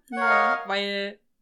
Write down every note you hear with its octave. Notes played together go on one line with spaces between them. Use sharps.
A#4 C#5 D#5 F5 F#5